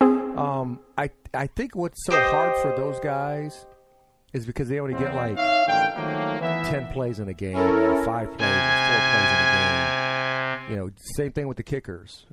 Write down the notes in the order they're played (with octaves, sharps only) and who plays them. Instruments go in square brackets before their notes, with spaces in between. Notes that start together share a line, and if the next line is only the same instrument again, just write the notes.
[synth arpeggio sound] C4 G#4
[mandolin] G4 C5 D#5
[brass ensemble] E2 C4
D#4 C#5 E5 F5
A1 D3 D#3 G5
D#3 F3 F#3 A3 A#3
E3 B3 E5
[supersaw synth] C#4 E4 A4 A#4
[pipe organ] C3 [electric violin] G#5 G#6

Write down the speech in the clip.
um, I I think what's so hard for those guys is because they only get like ten plays in a game, or five plays, or four plays in a game you know, same thing with the kickers.